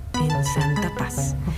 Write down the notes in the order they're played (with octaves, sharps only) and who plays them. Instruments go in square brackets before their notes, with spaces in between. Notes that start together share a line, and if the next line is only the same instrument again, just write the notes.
[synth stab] B3 B5
A5
C#3
B5
C#3 A5
G#3 B5
B3
C#3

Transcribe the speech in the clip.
en santa paz.